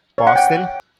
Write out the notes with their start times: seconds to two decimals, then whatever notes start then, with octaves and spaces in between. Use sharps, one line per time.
0.18 C#5
0.27 F#5
0.36 G5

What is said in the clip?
Boston,